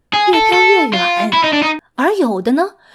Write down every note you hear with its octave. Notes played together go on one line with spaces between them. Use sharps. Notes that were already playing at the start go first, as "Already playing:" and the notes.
G#4
A4
A4
F4
E4
D#4
D4
D#4